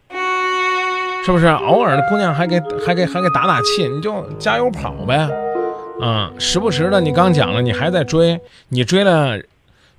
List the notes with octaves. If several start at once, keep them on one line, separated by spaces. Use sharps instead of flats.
F#4
G4
F5
D#4
G#4
A4
C#4
D#6
G#4
G#1
C#2
A#4 D#5 F#5
F4 A4
F#2 B3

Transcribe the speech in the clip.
是不是？偶尔的姑娘还给还给还给打打气，你就加油跑呗，啊、时不时的你刚讲了，你还在追，你追了，